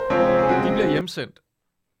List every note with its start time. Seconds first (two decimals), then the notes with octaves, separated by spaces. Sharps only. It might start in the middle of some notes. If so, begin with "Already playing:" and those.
Already playing: A#4 C5
0.10 C3 F3 G#3 C4 C#5
0.19 C5
0.39 G#4
0.48 C#3 G#3 C4 F#4